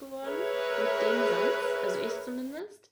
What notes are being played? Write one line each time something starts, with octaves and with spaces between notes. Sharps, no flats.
G#4 A#4 B4 C#5 E5